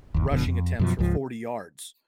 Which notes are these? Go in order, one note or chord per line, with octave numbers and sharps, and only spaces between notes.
G1 D#2
E1 F2 B2 D3
F2
F#2 B2 F3
C#2 G#2 F3